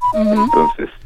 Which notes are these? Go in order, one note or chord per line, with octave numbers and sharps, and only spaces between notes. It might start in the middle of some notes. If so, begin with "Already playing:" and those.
B5
D#5
D#5
B5
A#5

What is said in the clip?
Entonces,